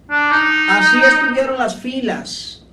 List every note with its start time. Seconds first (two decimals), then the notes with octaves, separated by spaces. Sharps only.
0.10 D4
0.31 D#4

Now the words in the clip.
Así estuvieron las filas